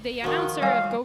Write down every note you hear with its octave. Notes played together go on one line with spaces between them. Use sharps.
D#3 F3 F#4
G3 C#5 F5 G#5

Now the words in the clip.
the announcer of Go